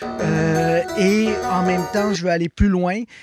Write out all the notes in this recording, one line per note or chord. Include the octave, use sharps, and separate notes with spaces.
A#1
G#2
G#2
F#4
E4
C#6
F#2
B3
F#2
A#5
G4